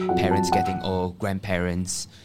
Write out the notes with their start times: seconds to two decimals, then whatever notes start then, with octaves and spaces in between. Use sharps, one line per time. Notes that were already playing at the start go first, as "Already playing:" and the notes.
Already playing: F#3
0.09 F2 F#5
0.31 F2 A5
0.52 F#5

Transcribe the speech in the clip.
parents getting old, grandparents,